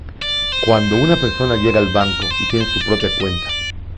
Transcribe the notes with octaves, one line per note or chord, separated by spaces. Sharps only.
D5
C5
A#4
D5
C5
D5
C5
D5
D5
D#5
D5